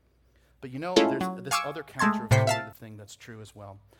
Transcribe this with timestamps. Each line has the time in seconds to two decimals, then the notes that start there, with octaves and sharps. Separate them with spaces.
0.96 G#3 A3 C#4 E4 F4 A4
1.21 F#3
1.51 F5 G#5 C#6 D6 E6
1.99 G#3 A3 A5 C6 G#6
2.31 A2 C3 C5 B6 C#7
2.47 E5 F5 A5